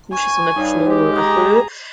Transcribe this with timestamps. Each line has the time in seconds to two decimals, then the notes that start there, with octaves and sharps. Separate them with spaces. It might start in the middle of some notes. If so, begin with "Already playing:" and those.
0.13 G#5 C#6
0.56 G2 D#4 C#5
0.86 G#3 G4
1.16 G#4 A#5 D#6